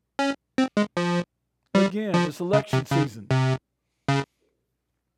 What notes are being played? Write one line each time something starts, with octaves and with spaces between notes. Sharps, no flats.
C#4
C4
G#3
F3
G3
F3
C#3
C3
C#3
C3
C#3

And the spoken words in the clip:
Again, it's election season.